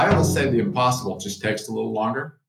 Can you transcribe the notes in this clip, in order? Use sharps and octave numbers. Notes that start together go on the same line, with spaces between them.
F#2 C3 D#3 F3 F#3 G#3